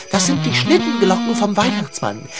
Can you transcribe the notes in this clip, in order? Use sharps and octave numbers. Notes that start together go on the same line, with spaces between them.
F#3
F3
D#3
B2
G#3
A#3
F#3
G#3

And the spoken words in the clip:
Das sind die Schlittenglocken vom Weihnachtsmann.